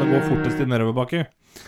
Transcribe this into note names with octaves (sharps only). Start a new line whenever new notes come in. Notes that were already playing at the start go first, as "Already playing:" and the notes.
Already playing: D#3 F#3
D#3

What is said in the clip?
Det går fortest i nedoverbakke.